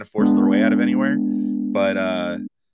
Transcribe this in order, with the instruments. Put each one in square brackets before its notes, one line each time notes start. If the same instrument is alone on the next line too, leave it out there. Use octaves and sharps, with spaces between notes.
[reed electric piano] G#3 B3 D4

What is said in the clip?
to force their way out of anywhere. But uh,